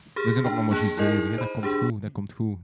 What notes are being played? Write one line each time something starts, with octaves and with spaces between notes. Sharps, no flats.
G4 G#4 F6
D4 G5
A#3 G#4 A5 F#6
D#4 E4 G#4 A#4 D#5
C5 B5
D4 G4 G#4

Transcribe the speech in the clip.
we zijn nog nog maar juist bezig. Hè. Dat komt goed, dat komt goed.